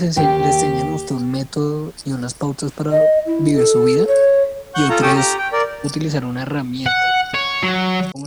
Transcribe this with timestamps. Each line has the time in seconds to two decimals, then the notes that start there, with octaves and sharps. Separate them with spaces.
0.16 D#2 G4 G5
2.91 D#5
3.26 E4
3.54 A4
4.07 C#5
4.75 F#5 C#6 G6
4.90 F4 A4 A#5
5.02 C#4 G4 A4 G5 D#6 E6
5.16 G4 A#5
5.38 G5
5.53 A#4 D5
6.86 F#5
7.34 C#5
7.63 F#3